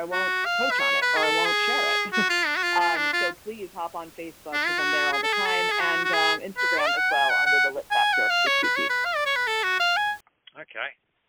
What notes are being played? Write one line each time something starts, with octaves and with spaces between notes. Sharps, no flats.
F#4
F5
B4
C#5
B4
G#4
A4
G#4
F#4
F4
D4
F#4
F4
F4
D4
F4
D4
F4
F#4
G#4
A4
G#4
A4
G#4
F#4
F#4
G#4
B4
D5
F5
F#5
G#5
F#5
F#5
G#5
F#5
F5
C#5
B4
C#5
B4
F5
D5
C#5
B4
A4
F#4
F5
G#5